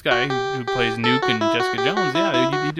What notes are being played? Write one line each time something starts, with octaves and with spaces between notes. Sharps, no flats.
F#4
G4
G4
A4
F#4
E4
F#4
G4
F#4
E4
E4
F#4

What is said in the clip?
guy who, who plays Nuke and Jessica Jones, yeah, he, he did